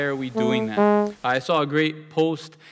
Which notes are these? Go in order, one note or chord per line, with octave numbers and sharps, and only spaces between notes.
A3
G#3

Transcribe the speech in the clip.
are we doing that. I saw a great post